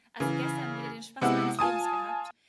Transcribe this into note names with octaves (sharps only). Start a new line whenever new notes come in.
C#3 E3
C3 G#3 B3 E4 F#5 E6
F4 G#5 A5 D#6